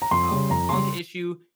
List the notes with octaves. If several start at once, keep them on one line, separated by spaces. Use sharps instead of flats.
A#5
F2 C6
C#3 G3
F2 A#5
C#3 G3 C6